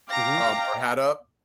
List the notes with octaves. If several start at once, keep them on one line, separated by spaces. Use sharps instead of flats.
F5 G5 A#5 D6 A#6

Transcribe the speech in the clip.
mm-hmm. um, or had up.